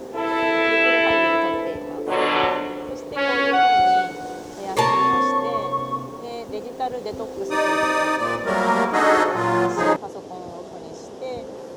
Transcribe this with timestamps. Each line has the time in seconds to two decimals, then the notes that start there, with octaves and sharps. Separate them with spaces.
0.15 E4 A4
2.07 B2 D3 F#3
3.16 C#4
3.51 F#5
4.77 C3 A#3 C#5 A5 C#6
7.51 D#4 D5 D#6
8.18 A#2 D5
8.46 F#3 G3 A3 A#3 A#4
8.93 D4 D#4 F#4 G#4 A4 D#5
9.35 A#2 F#3 F4
9.77 C#3 F3 D#4 G#4